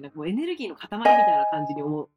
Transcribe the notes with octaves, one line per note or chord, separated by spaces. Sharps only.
D#5 G#5